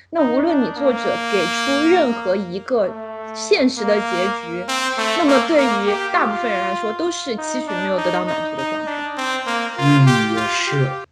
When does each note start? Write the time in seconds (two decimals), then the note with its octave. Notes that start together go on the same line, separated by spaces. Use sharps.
0.18 D#4
0.48 D4
0.78 A#3
2.87 A3
3.78 A#3
4.68 C4
4.97 A3
5.28 A#3
5.58 A#3
5.87 G4
6.17 F4
7.38 D#4
7.67 D4
7.97 D#4
8.27 D#4
8.58 D#4
8.87 D4
9.17 C4
9.47 A#3
9.77 F4
10.06 G4
10.36 F4
10.67 G4